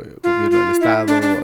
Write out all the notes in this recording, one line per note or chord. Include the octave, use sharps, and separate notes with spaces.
F4
F4
E4
D4
D4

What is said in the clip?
eh, gobierno del estado,